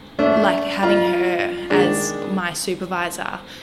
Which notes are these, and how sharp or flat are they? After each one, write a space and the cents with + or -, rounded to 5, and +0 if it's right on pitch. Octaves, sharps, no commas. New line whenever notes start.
A3 +0 D4 -30 A4 +0
F4 +0 D5 +45 A#5 +40
D#3 -5 G#3 +0 D4 +0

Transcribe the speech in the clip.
like having her as my supervisor